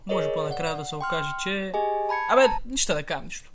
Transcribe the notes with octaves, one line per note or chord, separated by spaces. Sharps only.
G#4 A#4 C#5 D#5
F#5
G5 C6 F6
G4 G#4 D#5 G#5
A5 B5 G#6 C#7
A5 A#5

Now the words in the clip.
Може по-накрая да се окаже, че Абе, нищо да кажем, нищо.